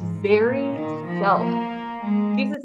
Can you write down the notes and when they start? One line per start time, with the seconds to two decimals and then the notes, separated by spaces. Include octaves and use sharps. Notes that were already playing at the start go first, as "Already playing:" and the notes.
Already playing: G#2
0.40 A#2
0.74 D#3
1.05 F3
1.38 A#3
2.02 G#3